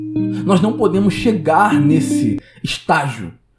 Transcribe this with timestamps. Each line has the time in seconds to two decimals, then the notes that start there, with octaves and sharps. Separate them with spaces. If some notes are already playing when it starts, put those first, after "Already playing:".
Already playing: A#2 D#4
0.16 A#2 G3 D#4
0.94 A2 G3
1.72 A2 G3 D4
1.91 C4
2.11 D4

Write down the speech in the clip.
Nós não podemos chegar nesse estágio.